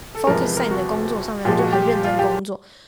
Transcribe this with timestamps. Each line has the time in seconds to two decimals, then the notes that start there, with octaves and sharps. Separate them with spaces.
0.15 A4
0.27 E2 C3 F3 G#3 A#4
0.42 B4
0.57 A#4
0.71 F#4
1.45 A#2 F3 G#3 G4
1.59 F#4
1.72 G4
2.04 F4
2.19 G4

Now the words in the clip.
focus 在你的工作上面啊，就很认真工作。